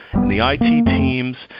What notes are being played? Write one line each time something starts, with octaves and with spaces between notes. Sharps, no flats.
F1 G3 B3
E1
A#3
F2 A3 C4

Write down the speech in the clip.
and the IT teams